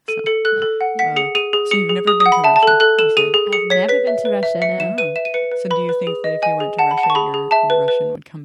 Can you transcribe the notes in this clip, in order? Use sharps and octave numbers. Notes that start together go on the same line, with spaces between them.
A4 D#7
A4 C#7
A4 F#6
A4
F#5
F#5 B6
G#4 C#7
G#4 D#7
G#4
G#4 C#7
G#4
G#4 D#6
D#6
F#5
B5
E5 A5
A5
A4 F#6
A4 F#6
A4 E7
G#4 D#7
G#4
G#4 C#7
C#5 B6
B4 B6
E5
B4
E5
E5 C#7
E5 E7
B4 D#7
E5 E7
D#7
B4 C#7
B4
B4 B5
B4
G#4
D#5
D#5 G#5
G#4
F#5 A5
B5
F#5
A5
C#6
G#4 B5
G#4
E5 A5
B4
B4